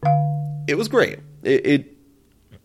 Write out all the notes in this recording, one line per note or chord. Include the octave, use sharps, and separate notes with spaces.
D3 F5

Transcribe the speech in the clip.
it was great. It, it